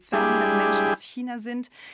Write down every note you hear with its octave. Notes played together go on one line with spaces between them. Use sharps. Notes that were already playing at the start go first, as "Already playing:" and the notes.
G3 G#3 D4 E4 G4 G#4